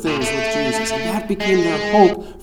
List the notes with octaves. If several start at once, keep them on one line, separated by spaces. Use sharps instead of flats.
A#2
A3
G#3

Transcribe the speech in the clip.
things with Jesus, and that became their hope